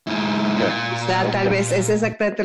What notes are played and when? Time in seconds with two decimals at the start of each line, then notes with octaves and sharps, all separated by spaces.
0.07 G#2 E4
0.56 A#2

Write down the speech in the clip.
O sea, tal vez es exactamente